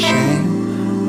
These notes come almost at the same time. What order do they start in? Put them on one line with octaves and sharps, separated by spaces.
E4 D#4 C5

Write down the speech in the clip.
shame,